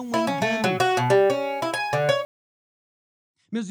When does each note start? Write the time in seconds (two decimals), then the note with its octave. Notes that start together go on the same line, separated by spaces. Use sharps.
0.14 E4
0.27 C#4
0.42 A3
0.64 F#3
0.80 F#4
0.97 B2
1.10 G3
1.30 C#4
1.62 E4
1.74 G#5
1.93 D3
2.09 C#5